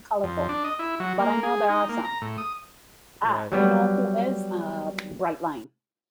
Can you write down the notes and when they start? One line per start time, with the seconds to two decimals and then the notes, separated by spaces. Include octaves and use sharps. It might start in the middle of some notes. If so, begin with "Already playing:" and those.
0.23 F2
0.49 D4
0.64 D#5
0.79 E4
1.00 F#3
1.19 A#3
1.43 G#4
1.69 D#4
1.89 A#3
2.04 A#5
2.22 A2
2.38 D#6
3.52 F#3 G3 B3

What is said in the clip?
colorful, but I know there are some. Ah, right. you know who is uh, Brightline?